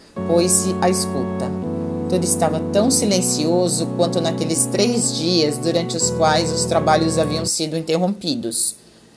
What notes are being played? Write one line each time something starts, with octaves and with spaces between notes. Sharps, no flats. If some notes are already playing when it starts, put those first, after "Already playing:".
F#2 F#3 A3 C#5
F#2 E3 A3 B3
B2 F#3 A3
C#4
B2 A3 C#4
B3
C#4
F#4
E2 B2 F#3 A3 B4
C#5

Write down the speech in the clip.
Pôs-se à escuta. Tudo estava tão silencioso quanto naqueles três dias durante os quais os trabalhos haviam sido interrompidos.